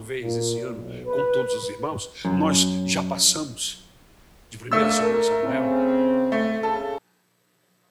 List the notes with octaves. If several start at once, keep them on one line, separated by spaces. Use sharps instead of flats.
A#2
B1
B4
F#2
C3 A3 A#3 D4 E6
A#4
C#3 C4
A3
C#3 A4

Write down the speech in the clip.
vez esse ano, com todos os irmãos, nós já passamos de 1 a 2 Samuel,